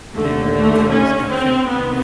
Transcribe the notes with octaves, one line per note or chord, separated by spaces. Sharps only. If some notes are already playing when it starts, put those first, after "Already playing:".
D#2 D3 A3
A3
C#4
C4
C2 C3 D#3 B3